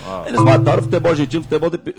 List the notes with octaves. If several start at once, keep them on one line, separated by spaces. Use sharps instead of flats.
A#2 C#3 E4